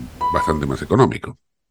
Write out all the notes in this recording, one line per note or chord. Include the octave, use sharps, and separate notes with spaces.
B5
B5